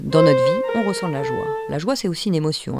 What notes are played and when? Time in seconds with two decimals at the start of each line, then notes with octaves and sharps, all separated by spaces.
0.13 C5
0.65 A#4
1.16 A4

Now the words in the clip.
dans notre vie, on ressent de la joie. La joie, c'est aussi une émotion.